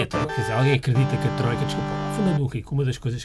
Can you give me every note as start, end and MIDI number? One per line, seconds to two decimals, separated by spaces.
0.13 0.24 38
0.13 0.24 45
0.13 0.24 51
0.13 0.24 57
0.13 0.24 62
0.13 0.24 74
0.29 0.74 67
0.29 0.74 69
0.95 2.37 50
0.95 2.37 55